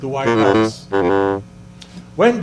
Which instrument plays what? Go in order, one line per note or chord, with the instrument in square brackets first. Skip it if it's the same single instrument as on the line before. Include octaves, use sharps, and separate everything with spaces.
[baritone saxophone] A#2
A2
G2
A2
G2
F2
G2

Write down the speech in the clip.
the White House. When